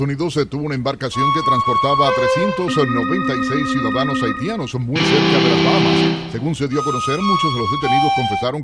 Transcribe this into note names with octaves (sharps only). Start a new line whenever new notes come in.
C#6
C#6
C5
C4 D#6 A#6
E3 G3
D#6
C#6
G5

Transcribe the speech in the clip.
Unidos tuvo una embarcación que transportaba a 396 ciudadanos haitianos muy cerca de las Bahamas. Según se dio a conocer, muchos de los detenidos confesaron